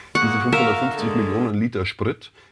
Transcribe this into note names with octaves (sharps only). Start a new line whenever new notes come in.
G#3 A#3 F#5 C#6 C#7
A#4 E5 F5
D3 G#3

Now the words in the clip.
Diese 550 Millionen Liter Sprit